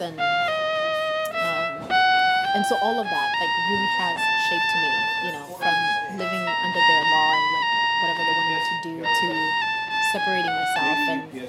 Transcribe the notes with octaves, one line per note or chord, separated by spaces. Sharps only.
F5
D#5
E5
F#5
G5
G#5
A#5
A5
G#5
E5
A#5
A#5
A#5
B5
A#5
A#5
A#5
A#5
A5
A5
G#5
F#5
A5